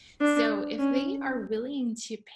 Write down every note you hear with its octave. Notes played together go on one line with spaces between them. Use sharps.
D4
C#4